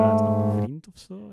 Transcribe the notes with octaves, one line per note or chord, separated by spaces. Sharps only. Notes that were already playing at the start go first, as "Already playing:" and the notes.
Already playing: G#2 A3